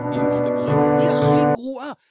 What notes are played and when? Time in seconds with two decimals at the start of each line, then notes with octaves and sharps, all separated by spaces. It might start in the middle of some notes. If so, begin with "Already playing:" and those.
Already playing: B2 B3 D4
0.16 B2 B3 D4
0.67 D3 B3 D4
1.18 D3 B3 D4